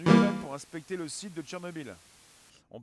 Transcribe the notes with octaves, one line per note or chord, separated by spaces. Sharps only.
E3 G3 A#3